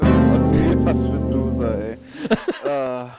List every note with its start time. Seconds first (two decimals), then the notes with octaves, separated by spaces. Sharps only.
0.02 D#2 B2 G3 A3 C4